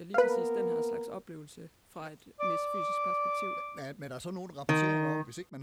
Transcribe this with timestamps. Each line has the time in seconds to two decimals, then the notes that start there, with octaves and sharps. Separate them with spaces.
0.14 A#3 B3 A#4 B4 F5
2.39 D5 D6
4.69 D#3